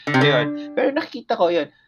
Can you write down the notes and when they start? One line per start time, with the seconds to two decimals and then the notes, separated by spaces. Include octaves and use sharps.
0.07 D3
0.14 C3
0.21 D3